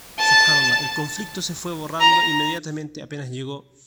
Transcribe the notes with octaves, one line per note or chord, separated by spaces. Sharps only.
A5
A#5